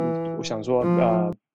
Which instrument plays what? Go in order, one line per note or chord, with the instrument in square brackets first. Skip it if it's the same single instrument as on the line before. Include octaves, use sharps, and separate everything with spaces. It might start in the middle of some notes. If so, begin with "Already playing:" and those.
Already playing: [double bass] E3
F3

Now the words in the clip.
我想说，呃，